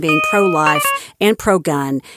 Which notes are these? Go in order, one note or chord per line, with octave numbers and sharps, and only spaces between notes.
D#5
C#5
D5
C#5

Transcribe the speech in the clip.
being pro life and pro gun